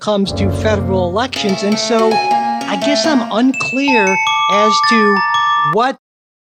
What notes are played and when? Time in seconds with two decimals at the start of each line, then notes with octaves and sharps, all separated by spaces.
0.24 F#1 D2
0.67 C3 A#3
1.36 C#3
1.49 A3
1.72 A3
1.99 F#4
2.11 G#5
2.31 A#3
2.61 C#4
2.81 A3
3.04 A#3
3.54 E7
3.88 A5
4.07 C#7
4.27 D6
4.52 D6
4.84 A6
5.17 A#5
5.34 D6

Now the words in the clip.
comes to federal elections. And so I guess I'm unclear as to what